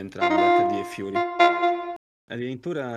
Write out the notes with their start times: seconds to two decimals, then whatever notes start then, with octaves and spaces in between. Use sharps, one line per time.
0.21 F4
0.30 D#4
0.37 F4
1.15 F4
1.40 F4
1.62 F4